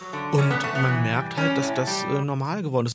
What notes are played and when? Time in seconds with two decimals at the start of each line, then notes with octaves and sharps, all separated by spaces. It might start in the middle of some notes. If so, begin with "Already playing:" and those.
Already playing: F#3
0.13 D3
0.38 F#2 C#4
0.51 B3
0.63 F#2 A3
0.75 B3
0.88 E3
1.13 G3
1.37 G3 C#4
1.62 A2
1.87 G3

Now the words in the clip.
Und man merkt halt, dass das äh, normal geworden ist.